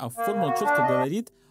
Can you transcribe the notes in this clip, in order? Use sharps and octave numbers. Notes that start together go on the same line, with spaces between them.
A#3
C#3
F#4
D4
D#5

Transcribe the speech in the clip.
А формула четко говорит